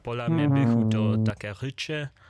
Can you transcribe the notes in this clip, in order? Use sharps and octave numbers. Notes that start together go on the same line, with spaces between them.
E3
D3
C#3
A#2
A2